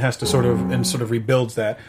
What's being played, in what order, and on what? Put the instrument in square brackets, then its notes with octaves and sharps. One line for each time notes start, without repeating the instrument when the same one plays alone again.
[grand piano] F1 G#4 [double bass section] F#3 C4